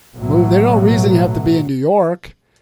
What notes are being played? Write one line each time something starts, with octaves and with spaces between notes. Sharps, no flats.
B1 A2 F#3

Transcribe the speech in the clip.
Move. There's no reason you have to be in New York,